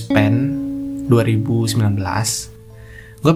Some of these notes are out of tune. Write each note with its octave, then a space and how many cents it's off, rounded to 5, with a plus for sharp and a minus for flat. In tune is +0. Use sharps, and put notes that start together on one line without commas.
C#4 +0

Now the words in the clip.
Pen 2019 gue